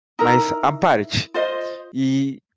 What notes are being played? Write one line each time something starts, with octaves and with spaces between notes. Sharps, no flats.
D#4 E4 A#4
F4 C5 D#5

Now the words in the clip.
mas à parte. E